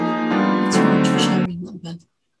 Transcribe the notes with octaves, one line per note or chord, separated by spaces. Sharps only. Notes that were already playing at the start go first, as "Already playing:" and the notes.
Already playing: F3 A#3 D#4 G#4
G3 B3 D4 F4
D3 F#3 A3 C4 D#4
D3 F#3 A#3